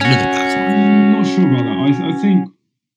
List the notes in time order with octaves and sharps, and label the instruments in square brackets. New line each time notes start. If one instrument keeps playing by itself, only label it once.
[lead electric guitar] C#4 F#4